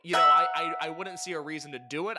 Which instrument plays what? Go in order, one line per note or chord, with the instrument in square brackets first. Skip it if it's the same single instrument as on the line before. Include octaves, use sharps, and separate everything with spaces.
[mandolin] E5 F#5 A#5 E6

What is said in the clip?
You know, I, I I wouldn't see a reason to do it.